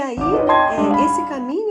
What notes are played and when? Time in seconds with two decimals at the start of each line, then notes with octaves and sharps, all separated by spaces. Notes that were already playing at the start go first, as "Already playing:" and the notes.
0.17 G#1 D6
0.32 D#4 F4 B4 C#5 D#5
0.47 D#5 G5 A5 C6 G#6
0.77 G3 G#3 D4
0.91 F5 B5